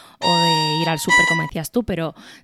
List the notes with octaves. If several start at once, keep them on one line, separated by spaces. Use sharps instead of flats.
A#5
B5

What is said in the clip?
o de ir al súper, como decías tú, pero